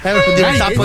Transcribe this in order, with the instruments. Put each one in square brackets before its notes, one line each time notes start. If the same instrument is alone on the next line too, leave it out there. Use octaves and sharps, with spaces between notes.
[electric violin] C#5